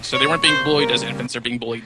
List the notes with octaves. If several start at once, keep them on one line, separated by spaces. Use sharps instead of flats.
C#3 G3 A#3 C#5
C5
A#4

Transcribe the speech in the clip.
So they weren't being bullied as infants; they're being bullied.